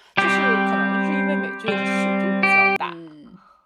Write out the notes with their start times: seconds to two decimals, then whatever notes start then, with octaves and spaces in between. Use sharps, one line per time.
0.17 G3 C4 G4
1.68 G3 C4
2.43 G4